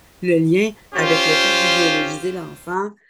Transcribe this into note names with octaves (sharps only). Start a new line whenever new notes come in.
C#4 F4 G4 C5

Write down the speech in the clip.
le lien avec le fait d'idéologiser l'enfant